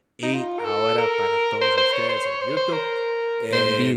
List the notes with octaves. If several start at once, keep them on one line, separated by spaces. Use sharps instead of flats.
D#4
F4
A#4
A4
A#4
C5
C5
C#5
C5
C#5
C5
C5
A#4
C5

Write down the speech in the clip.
y ahora para todos ustedes en YouTube. Eh, en